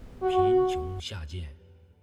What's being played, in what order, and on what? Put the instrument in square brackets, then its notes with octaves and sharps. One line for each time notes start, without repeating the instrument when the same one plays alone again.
[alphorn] F#4